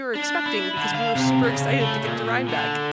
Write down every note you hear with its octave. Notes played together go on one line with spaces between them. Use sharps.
D4
E4
D3
F5
C3
C#3
A3
A#2
D3